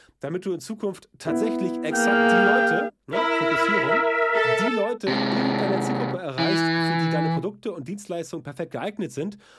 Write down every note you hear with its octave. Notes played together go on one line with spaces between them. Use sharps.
B3 E4
A#3 G#4 F5 G5
E4 A#4 E5
A4
C3 G#3
E3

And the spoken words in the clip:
damit du in Zukunft tatsächlich exakt die Leute, ne, Fokussierung, die Leute in deiner Zielgruppe erreichst, für die deine Produkte und Dienstleistungen perfekt geeignet sind